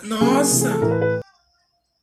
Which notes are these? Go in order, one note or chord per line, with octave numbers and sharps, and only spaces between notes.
C#3 F#3 A#3 G#4
C3 E3 A3
G#4
A4
A2 E3 A3 A#4
B4
B4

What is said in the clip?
Nossa!